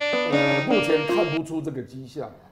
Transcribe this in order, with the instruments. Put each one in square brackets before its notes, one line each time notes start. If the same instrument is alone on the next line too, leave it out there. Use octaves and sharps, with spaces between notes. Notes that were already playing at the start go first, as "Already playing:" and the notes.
Already playing: [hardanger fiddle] D4
[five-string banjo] B3
[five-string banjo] D4 [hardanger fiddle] D#4
[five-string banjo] D#3
[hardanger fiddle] A#3 [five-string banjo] D4
[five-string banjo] A#4
F4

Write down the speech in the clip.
呃，目前看不出这个迹象。